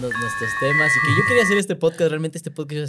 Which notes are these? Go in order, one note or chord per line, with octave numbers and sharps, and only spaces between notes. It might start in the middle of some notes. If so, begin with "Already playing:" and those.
A6
C#6 G#6
A#6
C#6
B6
A#6
B6
D6